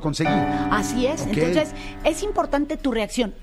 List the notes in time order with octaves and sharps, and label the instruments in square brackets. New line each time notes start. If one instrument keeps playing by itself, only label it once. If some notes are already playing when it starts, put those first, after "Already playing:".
[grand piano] G2 C#3 D5 F#5 D7